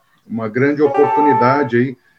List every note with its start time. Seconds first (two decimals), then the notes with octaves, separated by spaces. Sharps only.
0.85 C#4
0.94 G4
1.03 A4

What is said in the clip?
uma grande oportunidade aí